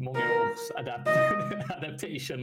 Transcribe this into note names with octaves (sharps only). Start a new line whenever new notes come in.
A#4
D#5